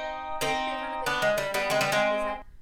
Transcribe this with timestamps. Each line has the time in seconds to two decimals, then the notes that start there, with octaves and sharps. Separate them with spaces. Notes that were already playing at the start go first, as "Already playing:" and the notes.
Already playing: C4 D#4
0.41 C4 D#4
1.06 B3 D4
1.22 G#3
1.38 G3
1.54 G3 B3
1.70 G#3 C4
1.81 G3 B3
1.92 G#3 C4